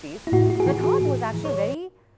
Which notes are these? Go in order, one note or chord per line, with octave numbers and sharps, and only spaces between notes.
E4
A2 F#4
F#4
G#4
E3 F#4
G#4
A2
E3
C#5